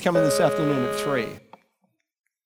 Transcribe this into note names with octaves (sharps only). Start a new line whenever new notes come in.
G#3 C#5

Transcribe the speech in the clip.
coming this afternoon at three,